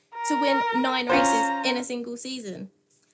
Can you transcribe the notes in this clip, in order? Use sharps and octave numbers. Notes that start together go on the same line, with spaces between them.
A#4
C#4 F4 C5 A#5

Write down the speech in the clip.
to win nine races in a single season.